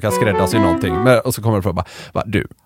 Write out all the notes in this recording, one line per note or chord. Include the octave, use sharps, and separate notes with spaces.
F#3 B4
F#3 A4
C4 E4
C4
F#4
G4